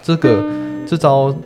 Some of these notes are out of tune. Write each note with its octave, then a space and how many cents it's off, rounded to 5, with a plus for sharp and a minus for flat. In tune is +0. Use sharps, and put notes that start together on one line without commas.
D4 +45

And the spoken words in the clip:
这个这招